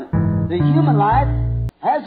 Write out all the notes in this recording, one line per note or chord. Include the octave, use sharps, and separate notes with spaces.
F#1 C2 G#2 E3
D3
A#1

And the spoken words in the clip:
it. The human life has